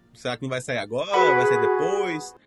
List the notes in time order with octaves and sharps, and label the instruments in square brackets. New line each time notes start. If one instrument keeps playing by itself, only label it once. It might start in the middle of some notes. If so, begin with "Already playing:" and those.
[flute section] F#4 G#4 [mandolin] B4 F#5 B5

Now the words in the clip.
Será que não vai sair agora? Vai sair depois?